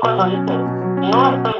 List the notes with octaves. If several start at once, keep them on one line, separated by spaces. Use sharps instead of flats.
B2
F#3
C#4
B2
B2
F#3
C#4
B2
B2